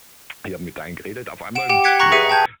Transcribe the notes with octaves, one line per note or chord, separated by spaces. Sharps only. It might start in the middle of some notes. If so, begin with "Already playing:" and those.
F#5 D7 E7
G4 F#5 G5
G5 F#6 G#6 B6 C#7
A#5 C#6 F#6 A#6 C#7 F#7
G#4 B4 E5 C#7 D#7
G5 A5 G6 G#6